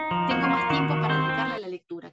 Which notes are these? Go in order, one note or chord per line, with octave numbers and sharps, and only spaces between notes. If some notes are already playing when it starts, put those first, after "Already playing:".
Already playing: D#4
F3
A#3 F#4
F4
A#3
F4
D#3 F#4
D#3
C4 C5
C4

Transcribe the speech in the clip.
tengo más tiempo para dedicarle a la lectura.